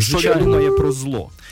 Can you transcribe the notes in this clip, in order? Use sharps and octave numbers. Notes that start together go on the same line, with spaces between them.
A4
A#4
E4
F#4
G4